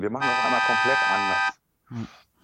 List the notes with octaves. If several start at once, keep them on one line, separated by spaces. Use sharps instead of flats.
G5 A5 B5 D#6 G6